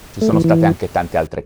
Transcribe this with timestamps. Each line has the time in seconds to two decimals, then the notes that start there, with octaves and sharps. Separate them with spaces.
0.21 A3
0.33 E3
0.44 E3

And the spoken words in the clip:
ci sono state anche tante altre